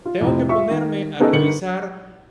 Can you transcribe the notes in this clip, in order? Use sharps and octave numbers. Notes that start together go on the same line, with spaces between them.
F4
F2 A2 C3
F4 E5 C#6
D#3
B3 C#4 D#4 G#4 A4 D#5
G1 D#4 A#4 C#7 F#7